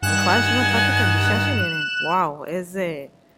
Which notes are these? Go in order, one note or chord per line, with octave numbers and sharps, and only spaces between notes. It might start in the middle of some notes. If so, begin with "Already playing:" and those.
G2 D#3 F#5 G#5 F#6 E7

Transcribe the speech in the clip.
אני יכולה לשנות רק את הגישה שלי אליהם. וואו, איזה,